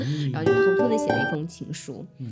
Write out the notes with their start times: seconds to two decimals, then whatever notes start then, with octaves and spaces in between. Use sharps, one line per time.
0.46 G4
0.79 D4
1.10 G5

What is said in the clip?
然后就偷偷的写了一封情书，